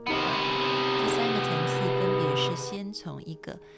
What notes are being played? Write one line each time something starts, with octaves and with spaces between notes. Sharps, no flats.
C3 B3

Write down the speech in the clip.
啊。这三个层次分别是先从一个